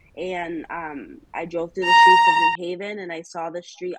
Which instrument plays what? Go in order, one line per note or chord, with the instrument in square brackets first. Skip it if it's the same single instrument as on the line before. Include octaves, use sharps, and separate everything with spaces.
[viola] A#5